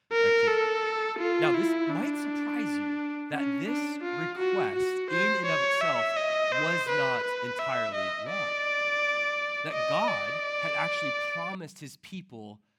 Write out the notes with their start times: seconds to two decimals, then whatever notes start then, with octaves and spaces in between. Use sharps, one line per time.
0.13 A#4
0.48 A4
1.19 F4
1.54 E4
1.90 D4
3.32 C#4
3.68 D4
4.03 F4
4.39 F#4
4.75 F#4
5.10 C5
5.46 C#5
5.81 E5
6.17 D#5
6.52 C5
6.88 B4
7.24 B4
7.59 E5
7.95 D#5
8.30 D5
9.73 D#5
10.08 D5